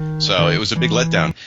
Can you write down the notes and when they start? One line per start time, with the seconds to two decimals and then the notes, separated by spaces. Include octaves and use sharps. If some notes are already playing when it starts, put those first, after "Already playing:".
Already playing: D#3
0.38 D#3
0.76 E3